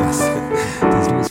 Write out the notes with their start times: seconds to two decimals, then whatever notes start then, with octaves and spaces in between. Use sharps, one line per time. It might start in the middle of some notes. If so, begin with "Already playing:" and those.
Already playing: D2 D3 B3
0.20 D5
0.51 A4
0.81 F#2 E3 A3 D4 F#4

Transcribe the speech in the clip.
was. das muss